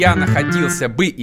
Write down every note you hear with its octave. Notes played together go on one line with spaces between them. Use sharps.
F#2
F#3
A2
D3
F3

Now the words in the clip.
я находился бы, и